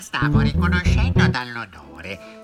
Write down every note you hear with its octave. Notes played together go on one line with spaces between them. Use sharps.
D3
A#1 G#2 D3 A3
E2 F#3
B1 F2
F2
F2 B2 E3 F#3